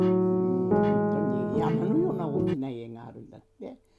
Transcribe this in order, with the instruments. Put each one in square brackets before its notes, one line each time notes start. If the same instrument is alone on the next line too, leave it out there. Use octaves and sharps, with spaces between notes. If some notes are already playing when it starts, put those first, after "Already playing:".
Already playing: [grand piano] A2 F#3
A2 E3 G#3
C#3 E3 A3
A2 E3 F#3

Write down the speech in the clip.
もう本当に山のような大きな家があるんだって